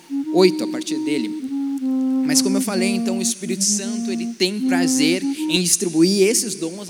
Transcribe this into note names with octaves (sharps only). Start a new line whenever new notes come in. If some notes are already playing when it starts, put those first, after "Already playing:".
C#4
D#4
D#4
C4
C#4
C4
G#3
A#3
A#3
G3
G#3
A#3
C4
C#4
D#4